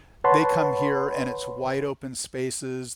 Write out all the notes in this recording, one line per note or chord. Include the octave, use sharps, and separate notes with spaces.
B4 C#5 F#5 A5 B5 C6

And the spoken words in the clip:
they come here and it's wide open spaces.